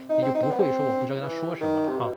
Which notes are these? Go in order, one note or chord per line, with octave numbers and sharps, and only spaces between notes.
D#4
C4
D#4
C4
B3
C4
E3
D#3
C3
B2